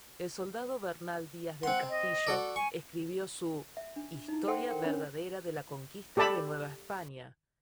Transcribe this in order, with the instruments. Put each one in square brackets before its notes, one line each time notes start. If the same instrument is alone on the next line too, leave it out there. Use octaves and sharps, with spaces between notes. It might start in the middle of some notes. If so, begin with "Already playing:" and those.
[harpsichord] C4 C6 [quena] F#5
[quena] D#5
[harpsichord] F#4 A4 D5
[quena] G#5 [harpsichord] C#6
[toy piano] E5
D4
D#4 E4
A4 C5 E5 F#5 G5 C6
A#4 G5
C#4 D4 C#5 B5
[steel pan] G4 A4 D5 A5 B5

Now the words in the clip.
el soldado Bernal Díaz del Castillo escribió su Historia verdadera de la conquista de Nueva España,